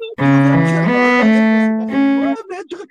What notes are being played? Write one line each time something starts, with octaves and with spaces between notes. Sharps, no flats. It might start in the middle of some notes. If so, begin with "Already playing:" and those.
C#3
E3
B3
A3
C#4